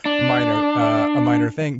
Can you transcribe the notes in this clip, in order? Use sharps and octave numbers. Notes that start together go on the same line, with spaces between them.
D4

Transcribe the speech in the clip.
minor, uh, a minor thing.